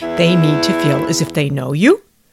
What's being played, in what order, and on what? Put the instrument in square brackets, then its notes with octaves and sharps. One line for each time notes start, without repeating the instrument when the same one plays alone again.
[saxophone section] E2 E4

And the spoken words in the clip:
they need to feel as if they know you,